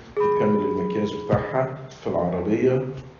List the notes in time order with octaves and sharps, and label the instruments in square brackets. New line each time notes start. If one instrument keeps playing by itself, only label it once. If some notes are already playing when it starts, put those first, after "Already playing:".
[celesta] G#4 B5